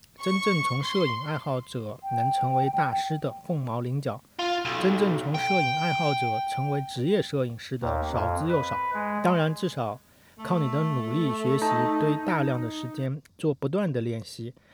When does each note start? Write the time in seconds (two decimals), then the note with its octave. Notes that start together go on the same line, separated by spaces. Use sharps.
0.20 C#6
0.83 C6
2.03 G5
4.39 F4
4.65 B1
5.35 G5
7.81 D#2
8.12 F2
8.50 B4
8.94 G#3
10.39 A3
11.62 D#4 A5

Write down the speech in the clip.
真正从摄影爱好者能成为大师的凤毛麟角，真正从摄影爱好者成为职业摄影师的少之又少。当然，至少。靠你的努力学习，堆大量的时间做不断的练习，